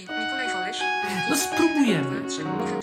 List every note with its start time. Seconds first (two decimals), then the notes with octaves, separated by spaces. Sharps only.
0.09 D#4 F#5
0.45 F#4
0.80 F#4 G#5
1.02 F#4
1.16 G#5
1.40 F#4
1.52 D#4 G#5
1.87 C#4 F#4
2.24 F#4
2.37 D#3
2.45 F#3
2.52 G#3
2.59 A#3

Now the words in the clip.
Nikolaj Holesz, No spróbujemy. Michał